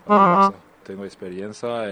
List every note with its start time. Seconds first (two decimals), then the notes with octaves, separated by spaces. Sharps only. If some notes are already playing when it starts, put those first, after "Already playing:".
0.10 G#3
0.18 G3
0.26 F3
0.35 G3